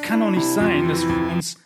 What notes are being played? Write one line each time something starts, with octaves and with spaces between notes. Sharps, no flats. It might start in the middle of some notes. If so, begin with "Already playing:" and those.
Already playing: D4
D4 E4
C3 E4
F2 F4
E3
E4
F2